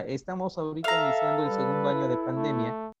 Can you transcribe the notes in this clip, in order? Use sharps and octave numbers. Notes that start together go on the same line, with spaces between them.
A4 E5 F5 A#5
G3 B4
E4
A3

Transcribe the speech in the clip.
Estamos ahorita iniciando el segundo año de pandemia